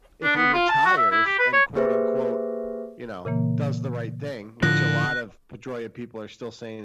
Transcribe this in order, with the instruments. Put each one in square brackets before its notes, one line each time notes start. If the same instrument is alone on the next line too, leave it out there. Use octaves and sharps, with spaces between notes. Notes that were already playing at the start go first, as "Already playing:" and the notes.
[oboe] D4
B3
F4
A5
F#4
E5
E4
G4
B4
C#5
[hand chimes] A#3 G4 G#4 B4 C5 E5
[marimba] A#2 C#3 E3 A#3
[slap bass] A2 F3 [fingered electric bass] D3 [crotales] F#6 A#6